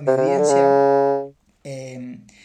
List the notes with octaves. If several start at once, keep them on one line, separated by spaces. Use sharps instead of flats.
C3
C3
C#3
D3
C#3